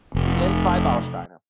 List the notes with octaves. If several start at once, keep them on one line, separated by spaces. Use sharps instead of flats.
F1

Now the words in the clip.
Ich nenne zwei Bausteine.